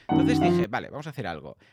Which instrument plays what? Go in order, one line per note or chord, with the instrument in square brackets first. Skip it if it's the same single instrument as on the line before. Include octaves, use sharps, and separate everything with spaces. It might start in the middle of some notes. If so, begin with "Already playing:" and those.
[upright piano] F#2 D#3 F#5
F3 F5